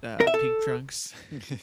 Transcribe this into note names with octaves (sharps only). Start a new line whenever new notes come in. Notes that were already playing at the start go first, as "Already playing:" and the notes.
A#4
E5
A4